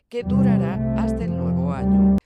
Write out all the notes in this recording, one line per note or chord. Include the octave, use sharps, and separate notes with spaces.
E2 C3 G3
C2 C3 A3
F2 C3 F3
D2 C3 G3